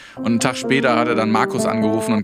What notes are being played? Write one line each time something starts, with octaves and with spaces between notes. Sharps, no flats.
C4
C4
A#3
D#4
G3
G4
A3
A3